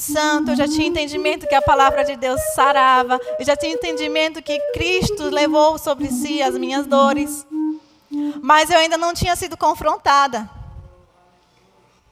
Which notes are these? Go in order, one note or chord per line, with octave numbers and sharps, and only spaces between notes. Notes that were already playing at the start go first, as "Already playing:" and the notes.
D4
D#4
B3
D4
D#4
F4
F#4
D5
D5
B4
D#5
D5
D#5
B4
D5
B4
B4
D#5
D5
B4
B4
D5
D5
B4
A#4
A#4
G#4
F#4
D#4
D4
B3
D4
D#4
F#4
F4
D4
B3
A#3
D4
D#4
D4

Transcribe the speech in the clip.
Santo, eu já tinha entendimento que a palavra de Deus sarava, eu já tinha entendimento que Cristo levou sobre si as minhas dores. Mas eu ainda não tinha sido confrontada.